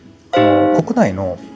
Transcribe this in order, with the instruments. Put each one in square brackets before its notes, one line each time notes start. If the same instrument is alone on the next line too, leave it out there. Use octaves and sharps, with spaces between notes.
[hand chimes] D#4 G4 C5 F5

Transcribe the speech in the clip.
あの、国内の